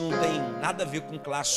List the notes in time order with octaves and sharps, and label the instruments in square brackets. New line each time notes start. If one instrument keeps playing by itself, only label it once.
[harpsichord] C#3 F3 G#3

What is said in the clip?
não tem nada a ver com classe